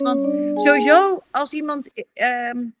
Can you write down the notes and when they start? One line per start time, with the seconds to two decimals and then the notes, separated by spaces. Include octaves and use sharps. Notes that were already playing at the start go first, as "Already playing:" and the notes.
Already playing: C#4 C#5
0.14 G3
0.24 D4 D5
0.35 B3
0.56 D4 G#4 G#5
0.78 D4